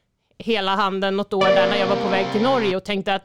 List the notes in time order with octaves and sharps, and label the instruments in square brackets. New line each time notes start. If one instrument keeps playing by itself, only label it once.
[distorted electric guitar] C3 G3 [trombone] A#3 [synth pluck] D5